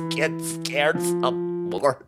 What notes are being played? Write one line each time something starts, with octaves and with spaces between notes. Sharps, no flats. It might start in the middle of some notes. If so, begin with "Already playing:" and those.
Already playing: E3
F3